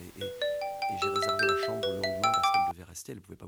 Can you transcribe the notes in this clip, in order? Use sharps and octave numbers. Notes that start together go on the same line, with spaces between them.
B4
D5
G5
G5
G4 E6
E6
E5
E6
G4 G6
E6
E5
B4
E5
G5 E6
E6
G5 D6
G5